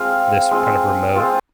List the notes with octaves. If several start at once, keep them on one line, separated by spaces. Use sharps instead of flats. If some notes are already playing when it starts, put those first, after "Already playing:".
Already playing: G#3 C4 F4 F5
G#3 C4 F4
G#3 C4 F4